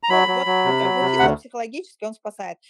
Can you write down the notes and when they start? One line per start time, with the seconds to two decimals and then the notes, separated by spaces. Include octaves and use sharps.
0.03 A#5
0.09 F#3 B5
0.28 F#3
0.46 F#3
0.65 C3
0.83 F#3
1.01 C3
1.19 D2 F#5